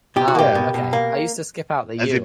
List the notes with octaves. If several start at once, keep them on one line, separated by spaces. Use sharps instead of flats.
B2 G4
F#4
A#3 G4
B2
B2
A#3